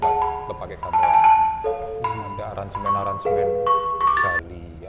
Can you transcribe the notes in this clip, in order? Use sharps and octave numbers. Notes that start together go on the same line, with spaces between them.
G#4 D5 F#5 A5
B5
B5
A5
G#5
A5
A5
A4 C#5 F5
B5
B5
C#6
G#4 B4 F5
C#6
C#6
D6
A6